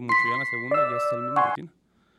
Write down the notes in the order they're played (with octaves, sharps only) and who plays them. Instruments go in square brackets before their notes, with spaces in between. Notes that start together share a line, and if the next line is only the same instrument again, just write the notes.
[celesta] C6 B6 [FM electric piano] C7
[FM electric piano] D5 E6
[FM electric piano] F#5 G#5 C6 [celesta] C#6